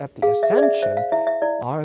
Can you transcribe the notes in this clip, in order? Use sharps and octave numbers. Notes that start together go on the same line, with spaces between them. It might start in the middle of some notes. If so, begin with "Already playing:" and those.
G#4 F5
E5
G#4
D5
E5
C5 E5
F5
E4 E5
E5
E4 D5